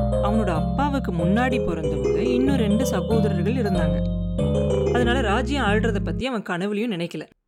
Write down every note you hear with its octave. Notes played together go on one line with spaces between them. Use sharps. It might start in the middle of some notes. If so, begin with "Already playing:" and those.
Already playing: B1 B2 G#3 D5 F5
C5 D#5
F5
C5 D#5
C2 C3 F3 G#3 D5 F5
D#2 D#3 G3 C5 D#5
G#4 C5
B1 B2 G#3 G4 B4
B4
F4 G#4
G4 B4
D#2 D3 F3 G#3 D#5
D5
C5
B4 D5
F2 D#3 G3 D5 F5
F5
G#1 G2 F3 C5 D#5
D#2 D3 G#3 B4 D5
G#4 C5
G4 B4
F4 G#4
C2 B2 G#3
G#1 G#2 F3 G#3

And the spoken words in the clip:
அவனோட அப்பாவுக்கு முன்னாடி பிறந்தவங்க இன்னும் ரெண்டு சகோதரர்கள் இருந்தாங்க. அதனால் ராஜ்யம் ஆள்றதை பற்றி அவன் கனவுலையும் நினைக்கல.